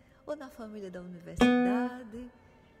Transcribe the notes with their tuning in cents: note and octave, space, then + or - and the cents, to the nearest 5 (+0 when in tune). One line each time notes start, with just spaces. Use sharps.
B3 +0